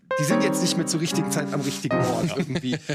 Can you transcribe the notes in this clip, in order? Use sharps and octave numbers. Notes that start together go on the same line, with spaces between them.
C5
D#3 G3 C4 D#4 C#5
C#3 G3 C#4
F2 C3 F3 C4 D#4 D#5